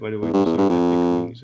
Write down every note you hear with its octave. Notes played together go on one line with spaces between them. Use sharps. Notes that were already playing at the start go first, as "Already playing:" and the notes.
E2
G2
E2
G2
F2